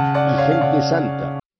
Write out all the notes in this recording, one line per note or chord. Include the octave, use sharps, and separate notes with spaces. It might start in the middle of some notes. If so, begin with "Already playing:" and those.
Already playing: C#3 F#5 A5
D5 F#5
C#4
C#5 F5
F5
C#3 D5 F#5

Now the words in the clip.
y gente santa.